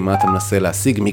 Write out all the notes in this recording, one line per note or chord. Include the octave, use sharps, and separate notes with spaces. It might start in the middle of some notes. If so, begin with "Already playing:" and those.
G5
G#5
D#6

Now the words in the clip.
מה אתה מנסה להשיג? מי